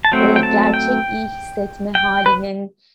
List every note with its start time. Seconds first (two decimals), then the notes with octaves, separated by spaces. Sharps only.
0.05 A5
0.12 F#3 A3 C4 G5
0.36 G5
0.43 A5
0.74 G5
1.95 G5
2.26 B4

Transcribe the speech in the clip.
o gerçek iyi hissetme halinin,